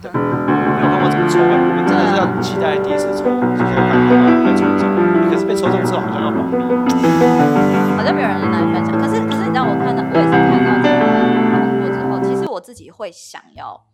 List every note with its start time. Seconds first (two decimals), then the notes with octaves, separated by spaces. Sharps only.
0.14 E1
0.32 E1
0.48 D2
0.66 D2
0.83 D2
1.00 D2
1.17 F3
1.35 F3
1.51 C4
1.70 F3
1.86 G2
2.04 G2
2.21 B1
2.37 B1
2.55 G3
2.73 G3
2.90 D4
3.07 G3
3.25 B3
3.42 B1
3.59 B1
3.77 B1
3.93 B2
4.10 B3
4.27 E4
4.45 G2
4.62 G2
4.80 G2
4.97 F3
5.15 E4
5.32 G3
5.49 G3
5.65 B1
5.83 B1
6.01 A2
6.18 A2
6.35 F2
6.52 B3
6.70 B3
6.86 F2
7.03 E3
7.21 B3
7.39 D3
7.56 G2
7.74 G2
7.90 G2
8.08 G2
8.25 G2
8.42 A2
8.59 E3
8.76 A2
8.93 A2
9.11 A3
9.29 A3
9.46 E3
9.62 C2
9.80 C2
9.97 C3
10.15 E3
10.32 C2
10.49 B2
10.66 B2
10.84 D4
11.00 A3
11.19 B2
11.36 A3
11.52 C2
11.70 C3
11.88 G3
12.04 C2
12.22 G3